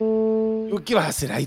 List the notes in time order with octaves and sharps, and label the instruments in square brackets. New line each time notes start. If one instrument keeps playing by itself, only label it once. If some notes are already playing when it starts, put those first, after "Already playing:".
Already playing: [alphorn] A3